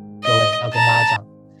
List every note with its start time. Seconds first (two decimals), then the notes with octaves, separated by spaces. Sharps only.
0.24 D#5
0.74 A5 A#5